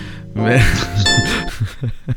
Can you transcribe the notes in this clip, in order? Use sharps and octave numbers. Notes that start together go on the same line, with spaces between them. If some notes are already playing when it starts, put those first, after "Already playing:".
Already playing: G#2 D#3 F#3
E3 G3 C4 F4 A4
E3 G3 C4 F4 A4 A5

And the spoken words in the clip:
Mais.